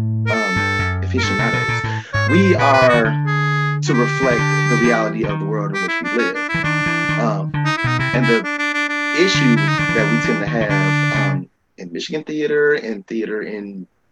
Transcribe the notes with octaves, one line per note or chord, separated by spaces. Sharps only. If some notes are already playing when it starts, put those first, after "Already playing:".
Already playing: A2
A#4
A4
G2
F#2
A#4
G2 A4
C3
B2
A#2
A2
G#2 C#5
C5
C5
A#2 B4
B4
B2
D#3 F#4
D3
G#4
F#4
G4
E3
D#3
D3
E3
D3
D#3
G4
E4
D4
C#4
D4
E4
E3
D#3 D4
E3
D#3
D3
D#4
E4
B2 D#4
C3 E4
C#3
E4
D4
D4
D4
D4
D3
E4
D#4
D#3 D4
E3
D#3
E3
D#3
D#3
D3 D4
C#3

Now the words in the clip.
um, aficionados, we are to reflect the reality of the world in which we live. Um, and the issue that we tend to have um, in Michigan theater and theater in